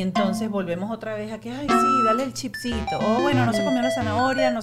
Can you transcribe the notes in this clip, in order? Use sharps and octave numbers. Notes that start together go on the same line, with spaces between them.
A3 F5 C6
A#3 B3 F#4 E6
A6
D2
G5
A3
F4
A#2
E5
E5
G2
F#6
D#5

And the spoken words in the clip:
entonces volvemos otra vez a que, ay, sí, dale el chipsito. O bueno, no se comió la zanahoria, no